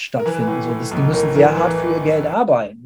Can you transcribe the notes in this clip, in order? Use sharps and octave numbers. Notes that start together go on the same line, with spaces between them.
A#4
E3 B4
A2
A2
B1
A2 A#4
E3 A#4
E3 B4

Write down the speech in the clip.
stattfinden. So, dass die müssen sehr hart für ihr Geld arbeiten.